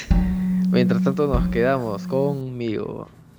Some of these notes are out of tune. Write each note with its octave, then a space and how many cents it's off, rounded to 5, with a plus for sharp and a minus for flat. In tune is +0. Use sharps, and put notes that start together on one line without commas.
F#3 -5
F#3 -45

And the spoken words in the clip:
Mientras tanto nos quedamos conmigo.